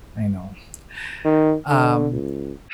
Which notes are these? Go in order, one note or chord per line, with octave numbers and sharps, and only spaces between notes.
D#3
D3
C#2